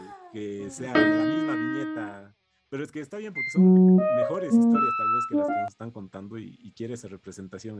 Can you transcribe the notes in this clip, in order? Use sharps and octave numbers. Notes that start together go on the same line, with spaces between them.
D#4
C7
F#3
D#5
C#5
A#3
E6
D4
F5